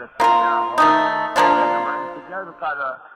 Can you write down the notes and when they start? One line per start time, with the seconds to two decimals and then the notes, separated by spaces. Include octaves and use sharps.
0.20 A#3 F4 A#4
0.78 D#3 A3 D#4
1.36 F3 A#3 D4 F4